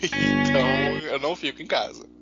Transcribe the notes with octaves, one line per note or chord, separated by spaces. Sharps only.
G1 C#4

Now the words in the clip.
Então eu não fico em casa.